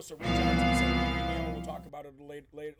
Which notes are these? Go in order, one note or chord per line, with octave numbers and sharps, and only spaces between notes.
C2 A#2 E3 F3 B3 F5